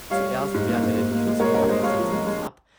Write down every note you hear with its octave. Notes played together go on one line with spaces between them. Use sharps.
G3 C#5 F5
G3
G3
G#2
A#3
G#2
G#2
A#3
G#3
G#3 A#4 C#5
G2 A#4 C#5
G#3 C5 D#5
G#3 C#5 F5
F3
G#3
G#3